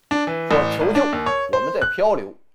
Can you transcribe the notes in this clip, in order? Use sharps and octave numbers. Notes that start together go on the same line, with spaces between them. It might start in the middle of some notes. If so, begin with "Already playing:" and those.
D4
E3
A1
G#1
D4
D#2
C#5
C5
F#6